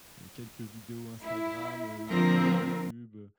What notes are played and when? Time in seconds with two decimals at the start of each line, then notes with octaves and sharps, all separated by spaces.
1.22 E4
2.08 D3 F3 A#3 C4 F4 A#4